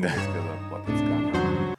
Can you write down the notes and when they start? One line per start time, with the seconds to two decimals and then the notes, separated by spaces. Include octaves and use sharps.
0.17 G2 D#4 C#5 E7
0.87 D1 A2 C3 D4
1.33 E2 G2 C#3 F#3 F#4 C5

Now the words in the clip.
българския данъкоплатец Ганя,